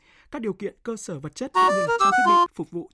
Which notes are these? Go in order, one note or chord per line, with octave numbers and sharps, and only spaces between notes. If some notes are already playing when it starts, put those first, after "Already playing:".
F#4 A#5
D5
A#4
G4 E6
F#5
F4